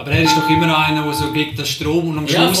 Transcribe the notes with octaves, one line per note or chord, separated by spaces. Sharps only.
D#4 A5 F6